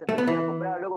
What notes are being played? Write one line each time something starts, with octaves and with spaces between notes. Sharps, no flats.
A3
B3
E3